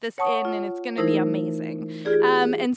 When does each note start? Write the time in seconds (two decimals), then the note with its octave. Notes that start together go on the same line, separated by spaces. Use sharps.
0.18 C#5 F#5 A5 C#6 D#6
0.45 F4
0.97 E3 A3 D#4 E4 A#4 C5
2.05 F4 G4 G#4 D5